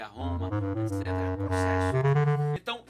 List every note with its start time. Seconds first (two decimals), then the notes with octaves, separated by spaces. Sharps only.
0.17 F2
0.39 F#2
0.51 G#2
0.61 G2
0.75 A2
0.90 G2
1.04 F#2
1.37 G2
1.48 F#2
1.92 C3
2.03 C#3
2.15 D3
2.25 D3
2.37 D3